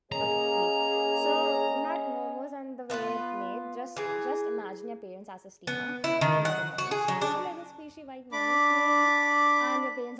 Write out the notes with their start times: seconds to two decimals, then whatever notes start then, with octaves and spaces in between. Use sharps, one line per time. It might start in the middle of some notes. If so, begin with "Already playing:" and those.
0.12 A#3 C#4 G#4 C#5 D#5 A#5
2.90 B3 F4 G4 B4
3.97 E3 G#4
5.67 B3
6.04 E4
6.21 D#3
6.45 F#5
6.78 F#4
6.91 G#4
7.08 F#3
7.21 D4
8.32 D4 B5 D6